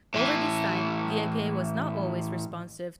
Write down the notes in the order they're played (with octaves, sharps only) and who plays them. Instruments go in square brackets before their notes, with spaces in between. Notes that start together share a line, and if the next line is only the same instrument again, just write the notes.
[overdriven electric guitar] A2 E3